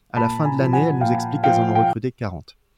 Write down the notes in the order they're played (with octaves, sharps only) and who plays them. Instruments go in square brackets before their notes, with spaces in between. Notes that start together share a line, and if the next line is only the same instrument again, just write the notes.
[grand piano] A#2 A5 B5
G#5 A#5
F3
F#5 G#5
A#2 F5 G5
F3 F5 G5
G5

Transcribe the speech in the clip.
À la fin de l'année, elles nous expliquent qu'elles en ont recruté 40